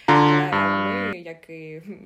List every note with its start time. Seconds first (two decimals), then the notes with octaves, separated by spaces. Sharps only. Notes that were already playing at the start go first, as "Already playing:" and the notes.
0.08 D3 F4 A#5
0.52 G2